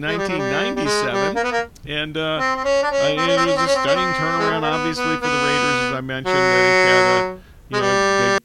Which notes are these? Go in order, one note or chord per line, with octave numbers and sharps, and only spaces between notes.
G#3
G3
F#3
G3
G3
G#3
G3
A#3
B3
A#3
C4
C4
C#4
D4
C#4
C4
C#4
C4
C#4
C4
C#4
C4
C#4
C4
G#3
A3
A#3
B3
B3
B3
F#3
G#3
G3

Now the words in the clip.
1997. And uh, uh, it was a stunning turnaround, obviously, for the Raiders, as I mentioned. they had a, you know, they,